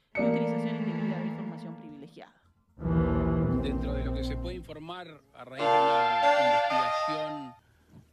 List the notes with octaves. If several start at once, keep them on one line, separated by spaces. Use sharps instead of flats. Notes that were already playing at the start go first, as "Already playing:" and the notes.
E3 A3 A#3 D5 C#7
A#1 D#2 A#2 E3 F3
A#1 C4
A#2 F5 G5 A5
D4
D#5